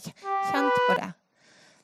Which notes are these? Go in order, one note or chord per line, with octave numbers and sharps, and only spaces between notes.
G4
B4